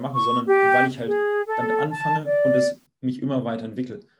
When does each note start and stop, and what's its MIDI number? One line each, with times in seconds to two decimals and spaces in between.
0.14 0.39 85
0.47 0.83 67
1.07 1.42 68
1.45 1.83 69
1.90 2.16 81
2.26 2.67 74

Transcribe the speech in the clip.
mache, sondern weil ich halt damit anfange und es mich immer weiterentwickelt.